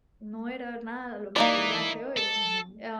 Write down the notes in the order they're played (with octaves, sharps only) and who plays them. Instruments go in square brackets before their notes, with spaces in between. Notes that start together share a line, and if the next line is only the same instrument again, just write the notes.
[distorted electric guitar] E3 [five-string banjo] A#3 D#4 D5
[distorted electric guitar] A4